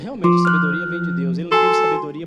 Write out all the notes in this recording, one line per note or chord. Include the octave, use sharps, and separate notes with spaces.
F3 C6 D6
F6 F#6
F#4 A4 G#5 C6